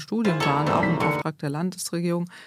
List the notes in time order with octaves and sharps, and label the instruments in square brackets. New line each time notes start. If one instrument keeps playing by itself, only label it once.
[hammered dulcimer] G#2 F5 G#5 [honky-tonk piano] E4 C5 [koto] F4
[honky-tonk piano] E2 [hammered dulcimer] G3 A#3 E4 [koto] A4 C#5
[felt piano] G1 [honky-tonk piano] F#2 B2 C5 [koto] A3 [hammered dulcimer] D#4 D5 G#5
[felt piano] B1 E3 B6 [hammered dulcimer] G3
[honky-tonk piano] F1 C#7 [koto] D3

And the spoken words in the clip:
Studien waren, auch im Auftrag der Landesregierung